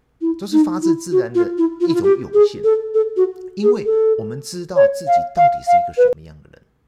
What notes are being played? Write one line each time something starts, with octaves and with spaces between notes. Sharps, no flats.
E4
D#4
E4
F#4
F4
E4
F4
E4
F4
G4
G#4
A4
A4
F#4
G#4
A4
C#5
F5
F5
F5
B4